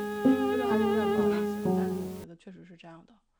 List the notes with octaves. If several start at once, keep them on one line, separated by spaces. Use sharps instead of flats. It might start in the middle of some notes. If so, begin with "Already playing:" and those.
Already playing: G#3 G#4
C4
A3
G#3
F#3